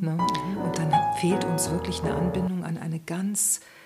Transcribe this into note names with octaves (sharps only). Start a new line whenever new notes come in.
B1 B5
A2 F#3 B3 D4
A1 G#5
A2 F#3 B3
E1
D2 C#3 G#3 D4